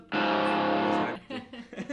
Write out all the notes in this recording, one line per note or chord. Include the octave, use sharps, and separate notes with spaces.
G#2 F3